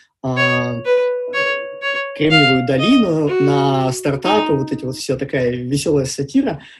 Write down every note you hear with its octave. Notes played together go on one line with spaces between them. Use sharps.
C#5
B4
C#5
C#5
F5
D#5
F#4
D#4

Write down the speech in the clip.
э, Кремниевую долину, на стартапы, вот эти вот все такая веселая сатира.